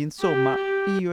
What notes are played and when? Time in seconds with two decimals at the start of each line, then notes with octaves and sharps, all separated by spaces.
0.20 G4
0.56 G4